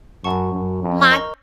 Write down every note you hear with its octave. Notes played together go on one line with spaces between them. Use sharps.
F#2 F#5 A5 C#6
F#2
F2
A#4 D#5 A#5 C#6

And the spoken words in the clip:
妈